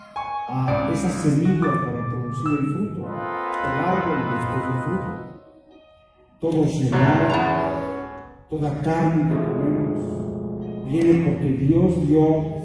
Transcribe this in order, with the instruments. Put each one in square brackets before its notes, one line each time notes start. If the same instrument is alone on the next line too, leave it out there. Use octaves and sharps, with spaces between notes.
[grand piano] G#5 C#6
C#2 D5 D7
F#4
D6 A6
E6
[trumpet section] A#3 C4 F4 A4 B4 D#5
[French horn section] E2 [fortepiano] G#2 F#3 A3 [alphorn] G#3
[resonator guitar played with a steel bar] B3 A#5 [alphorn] C#4
[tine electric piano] B2 F3 G#3 A3 G#4